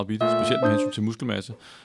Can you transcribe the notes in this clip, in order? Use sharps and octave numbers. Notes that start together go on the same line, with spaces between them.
A#2 A3 F4 E5
D4 C5 A5 D#6 G6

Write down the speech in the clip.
op i det. Specielt med hensyn til muskelmasse,